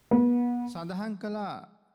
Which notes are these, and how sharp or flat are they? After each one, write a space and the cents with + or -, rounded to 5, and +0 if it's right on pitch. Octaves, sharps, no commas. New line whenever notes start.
B3 -30